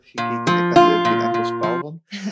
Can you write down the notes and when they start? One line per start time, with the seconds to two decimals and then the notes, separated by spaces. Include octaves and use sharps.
0.18 A#2
0.47 F3
0.76 F3 F4
1.05 A#2
1.34 A#2
1.63 F3